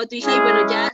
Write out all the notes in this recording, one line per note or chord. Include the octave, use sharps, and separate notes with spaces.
G#3 C#4 E4 G#4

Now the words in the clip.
o tu hija y bueno, ya